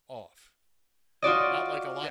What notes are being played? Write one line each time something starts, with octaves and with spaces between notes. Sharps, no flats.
F4 F#4 D5 D#5